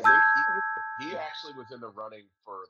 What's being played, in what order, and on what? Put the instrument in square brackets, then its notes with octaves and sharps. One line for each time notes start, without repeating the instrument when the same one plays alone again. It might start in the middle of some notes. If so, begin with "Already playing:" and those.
[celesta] A5 E6 G6 G#6